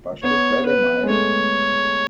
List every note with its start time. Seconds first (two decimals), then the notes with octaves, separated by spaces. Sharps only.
0.23 B3 C#5
0.67 B4
1.03 G#3
1.09 A3 C#5